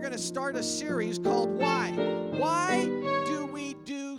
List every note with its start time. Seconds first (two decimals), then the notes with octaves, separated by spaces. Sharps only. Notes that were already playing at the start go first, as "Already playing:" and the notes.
Already playing: F3 A#3 D#4
0.17 F3
0.53 A#3 D#4
0.89 F3
1.25 A3 D4 G4
1.60 F3 A4
1.97 A3 D4 G4 A#4
2.32 D#3 C5
2.68 G3 B3 B4
3.04 D#3 C#5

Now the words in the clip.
going to start a series called Why? Why do we do